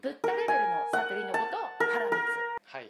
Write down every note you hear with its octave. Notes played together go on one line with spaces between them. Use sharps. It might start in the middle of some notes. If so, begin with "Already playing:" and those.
A#4
G#5
F#5
A5
A#4
A#4